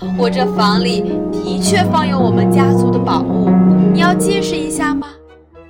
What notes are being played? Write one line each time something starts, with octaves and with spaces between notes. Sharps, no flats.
F#3
D4
G#4
F#3
F3
G#3
D#4
G#4
F#3
G#2
B3
F#3
A#2
F#3
A#2
B3
F2
F2
F#3
F#3
D#3
G#3
D#4
A#4
D#4
D#4
F#2